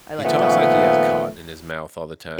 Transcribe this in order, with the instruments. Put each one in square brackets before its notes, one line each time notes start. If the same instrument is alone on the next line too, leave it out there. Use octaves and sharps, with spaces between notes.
[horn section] A#2 D#3 F3 A3 B3